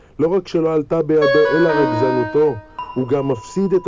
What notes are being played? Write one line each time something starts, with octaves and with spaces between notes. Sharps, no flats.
C#5
B4
D#4
B5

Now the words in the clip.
לא רק שלא עלתה בידו אלא רגזנותו, הוא גם מפסיד את